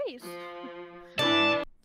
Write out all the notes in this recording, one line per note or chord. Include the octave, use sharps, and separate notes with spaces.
F3
E3 D4 D5 A5